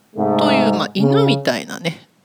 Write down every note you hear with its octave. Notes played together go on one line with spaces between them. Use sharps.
G#2 C3 G#3 A3
C#3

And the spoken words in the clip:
という、まあ、犬みたいなね